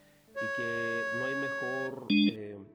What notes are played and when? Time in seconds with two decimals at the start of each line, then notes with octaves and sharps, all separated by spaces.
0.36 C#5
2.10 G#3 D4